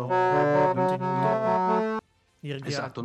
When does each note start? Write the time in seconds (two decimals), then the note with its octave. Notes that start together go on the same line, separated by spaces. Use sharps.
0.09 F#3
0.31 D3
0.53 F#3
0.76 F#3
0.99 F#3
1.22 A3
1.44 F#3
1.67 A3